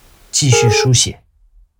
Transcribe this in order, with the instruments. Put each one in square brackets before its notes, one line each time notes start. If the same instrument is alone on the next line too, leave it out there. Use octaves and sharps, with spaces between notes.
[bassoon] G#4 [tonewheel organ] A#4
[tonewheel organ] A4